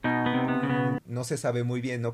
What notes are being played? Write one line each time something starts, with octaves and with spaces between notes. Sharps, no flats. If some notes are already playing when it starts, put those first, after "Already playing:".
B2 D#4
B3
C3
B3
C#3
B3